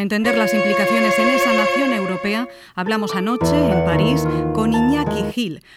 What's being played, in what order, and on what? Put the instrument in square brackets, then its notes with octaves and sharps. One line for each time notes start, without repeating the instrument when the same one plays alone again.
[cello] F4 C#5
[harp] A4
D6
E2
F#5
D#2
F4
A5
G#3